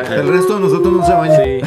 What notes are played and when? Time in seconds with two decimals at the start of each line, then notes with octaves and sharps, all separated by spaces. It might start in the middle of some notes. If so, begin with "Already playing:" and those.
0.11 C5
0.24 F#4
0.58 G4
0.77 F4
1.00 F5
1.27 D#5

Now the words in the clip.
El resto de nosotros no se baña. Sí.